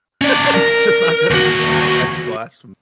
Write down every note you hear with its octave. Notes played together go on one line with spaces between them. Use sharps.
C#4 D5
A#4
D#2 F#4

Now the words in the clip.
it's just not good. That's blasphemy.